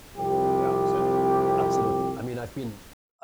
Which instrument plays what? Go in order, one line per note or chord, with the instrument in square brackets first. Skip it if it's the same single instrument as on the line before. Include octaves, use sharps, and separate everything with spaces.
[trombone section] C2 F2 G4